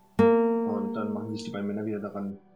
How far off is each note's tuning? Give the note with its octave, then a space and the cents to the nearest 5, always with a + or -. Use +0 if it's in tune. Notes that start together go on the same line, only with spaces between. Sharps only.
A#3 -20